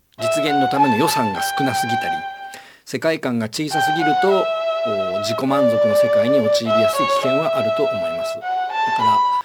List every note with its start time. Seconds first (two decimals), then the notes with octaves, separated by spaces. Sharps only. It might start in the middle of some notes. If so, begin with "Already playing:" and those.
0.20 E5
0.50 F#5
0.78 A5
1.07 A5
1.37 G5
3.72 G5
4.02 F#5
4.31 E5
5.49 D5
6.67 E5
6.96 C#5
7.25 E5
8.43 F#5
8.72 A5
9.02 B5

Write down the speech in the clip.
実現のための予算が少なすぎたり世界観が小さすぎると自己満足の世界に陥りやすい危険はあると思いますだから、